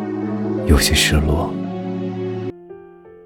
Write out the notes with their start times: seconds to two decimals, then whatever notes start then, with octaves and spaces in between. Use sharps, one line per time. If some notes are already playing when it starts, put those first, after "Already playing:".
Already playing: A2 G#3 D#4 F#4
0.18 E4
0.58 D#3 G#3 C#4 F#4
0.98 E4
1.40 A2 F#3 C#4 F#4
1.80 F#4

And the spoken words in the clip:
有些失落。